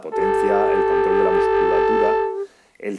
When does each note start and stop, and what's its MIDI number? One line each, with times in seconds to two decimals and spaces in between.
0.15 2.42 67
0.15 2.37 69